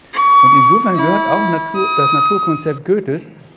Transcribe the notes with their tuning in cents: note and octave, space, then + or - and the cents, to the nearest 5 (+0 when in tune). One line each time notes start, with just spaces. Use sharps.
C#6 +30
E4 -25
D#6 +25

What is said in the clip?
Und insofern gehört auch Natur, das Naturkonzept Goethes